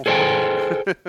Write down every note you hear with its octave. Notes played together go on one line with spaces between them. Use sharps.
G#4 A4 C5 C#5 G5 G#5